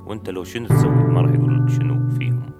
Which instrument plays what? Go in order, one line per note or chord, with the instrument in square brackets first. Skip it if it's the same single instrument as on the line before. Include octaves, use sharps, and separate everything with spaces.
[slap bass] B2 D3